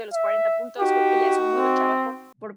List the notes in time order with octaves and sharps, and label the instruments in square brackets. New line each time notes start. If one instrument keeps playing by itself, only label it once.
[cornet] E5
[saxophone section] D#4 F#4 [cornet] G4
[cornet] C4